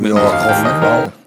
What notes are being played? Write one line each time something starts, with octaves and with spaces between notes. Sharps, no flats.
D#2 D#5
F5
F5
D#2 G5
D#5
D#3 A#4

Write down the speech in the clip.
Ja, grofweg wel.